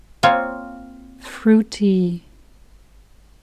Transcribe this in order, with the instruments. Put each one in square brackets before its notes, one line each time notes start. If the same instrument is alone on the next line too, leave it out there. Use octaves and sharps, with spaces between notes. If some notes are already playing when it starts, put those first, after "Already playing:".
[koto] A#3 C4 F4 C#5